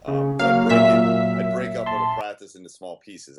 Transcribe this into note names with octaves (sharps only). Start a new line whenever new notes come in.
C#3
F#3 A#3 F5
A#2 E5 B6
A5 C6